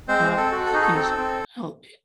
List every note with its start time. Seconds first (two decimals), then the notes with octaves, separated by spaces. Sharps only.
0.08 G#3 C4 C5
0.30 C4
0.37 A4
0.52 F#4
0.66 A4
0.73 D#4 G#4
0.83 A4
0.95 C4
1.17 C4